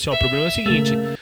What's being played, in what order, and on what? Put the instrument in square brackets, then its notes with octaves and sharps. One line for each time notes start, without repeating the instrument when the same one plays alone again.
[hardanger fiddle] E5
[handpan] C#3 A#3 [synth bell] A3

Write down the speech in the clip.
assim, ó, o problema é o seguinte,